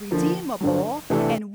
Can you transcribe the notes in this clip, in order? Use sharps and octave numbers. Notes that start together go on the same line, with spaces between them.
D3 F3 A#3
G2 D3 F#3
C3 E3 A3 D4